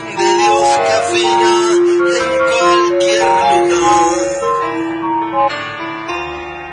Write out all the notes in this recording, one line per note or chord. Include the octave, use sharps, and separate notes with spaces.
F4 G5 A#5
G#5 C6
C#5
F5 G#5
A#4 E5 G5
F5
F4
G5 A#5
F4
F4
C5 C#6 F6
E6 G6
C5
C#6 F6
F4 C6 E6
C#5
A#4 G5 A#5
F5 G#5
F4
E4 G#5 C6
C#5
A#4 C6 E6
E4
E4 A#5 C#6
C#5 G#5 C6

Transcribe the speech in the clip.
de Dios que afina en cualquier lugar.